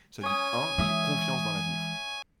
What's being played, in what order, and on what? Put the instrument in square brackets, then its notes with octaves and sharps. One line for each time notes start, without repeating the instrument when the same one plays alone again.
[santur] C#4 D#6 [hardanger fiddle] G#5
[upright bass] E3 G#3 [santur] E5 D#6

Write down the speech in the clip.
Ça dit un, j'ai confiance dans l'avenir